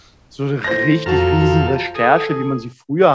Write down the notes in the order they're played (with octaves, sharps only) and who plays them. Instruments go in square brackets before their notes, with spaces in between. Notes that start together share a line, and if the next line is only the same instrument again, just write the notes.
[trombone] A2 [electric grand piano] C5 A#6
[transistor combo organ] F2 A4 F6 [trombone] F4 [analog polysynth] F#4 A5 A#5
[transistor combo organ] G#4 [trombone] A4 [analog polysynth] D#6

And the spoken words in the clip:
so eine richtig riesen Recherche, wie man sie früher